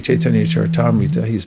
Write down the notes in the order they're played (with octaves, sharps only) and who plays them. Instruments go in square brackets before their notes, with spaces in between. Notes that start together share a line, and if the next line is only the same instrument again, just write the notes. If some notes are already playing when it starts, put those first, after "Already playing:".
[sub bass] E3
C3
D3
F3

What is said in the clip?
Chaitanya Charitamrita, he's